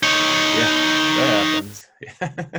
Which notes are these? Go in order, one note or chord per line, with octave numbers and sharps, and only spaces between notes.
D#4 C#5